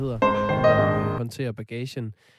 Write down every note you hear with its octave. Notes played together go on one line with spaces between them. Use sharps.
G#2 C5
D#3 C5
D#5
A#1